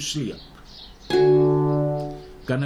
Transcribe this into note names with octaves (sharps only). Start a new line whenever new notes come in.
D3 F#4 G#5